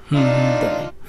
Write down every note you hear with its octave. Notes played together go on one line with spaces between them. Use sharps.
D4 D#4 F4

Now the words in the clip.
嗯嗯，对。